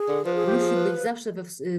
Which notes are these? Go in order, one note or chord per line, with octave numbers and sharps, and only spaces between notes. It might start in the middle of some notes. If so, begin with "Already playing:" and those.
Already playing: G#4
D3
F3 B4
G#4
G4
G#4
B4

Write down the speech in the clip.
musi być zawsze we,